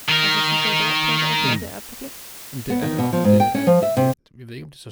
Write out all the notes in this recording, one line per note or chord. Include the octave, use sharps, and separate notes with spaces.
D#3 A#4
B3
D#3
B2
F3
G#2
G5
C#4
F3
E5
C3